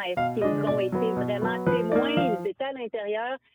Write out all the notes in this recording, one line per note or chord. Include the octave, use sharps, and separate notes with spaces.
B2 F5
G#3 D4 D#5
B2 D5
F#3 B3
B2
F#3 B3
F3 B4
A#3 D#4 D5
F3 F5